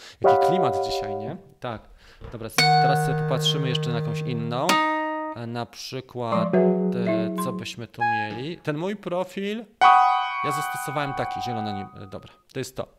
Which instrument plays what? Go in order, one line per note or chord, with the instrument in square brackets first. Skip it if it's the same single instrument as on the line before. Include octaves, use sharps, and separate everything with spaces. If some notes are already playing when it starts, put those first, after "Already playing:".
[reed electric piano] G4 C#5 D#5 F5 F#5 B5
[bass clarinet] D#3 [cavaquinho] F#5
[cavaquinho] D#4
[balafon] F3 G#3 [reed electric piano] D5 C6 D6
[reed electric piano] F#3 G#4 [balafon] F#4 B4 E5
[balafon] E4 E5
C6
[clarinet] G#5
[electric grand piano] F#5 G5 B5 C#6 D#6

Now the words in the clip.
Jaki klimat dzisiaj, nie? Tak. Dobra, teraz popatrzymy jeszcze na jakąś inną. Na przykład, e, co byśmy tu mieli. Ten mój profil ja zastosowałem taki, zielony, nie, dobra, to jest to.